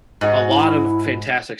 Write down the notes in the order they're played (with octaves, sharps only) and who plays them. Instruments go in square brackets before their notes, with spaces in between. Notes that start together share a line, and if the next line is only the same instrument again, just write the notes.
[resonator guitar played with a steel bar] G#2 F#4
[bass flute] E4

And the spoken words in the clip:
a lot of fantastic